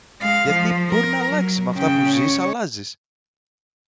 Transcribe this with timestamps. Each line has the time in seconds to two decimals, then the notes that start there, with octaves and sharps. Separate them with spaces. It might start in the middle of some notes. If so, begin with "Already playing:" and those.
0.20 G#3 F5
0.50 F3
0.90 A#4
1.28 F#3
1.74 C#3 G5
2.16 C#5